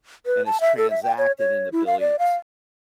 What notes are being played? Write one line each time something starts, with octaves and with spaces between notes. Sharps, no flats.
B4
A5
E5
A4
E5
G5
C#5
C#5
E4
F5
D5
F5